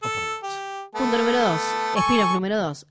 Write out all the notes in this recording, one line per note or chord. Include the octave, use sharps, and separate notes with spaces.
A4
G4
A3 B3 A5
A4 G#5 C#6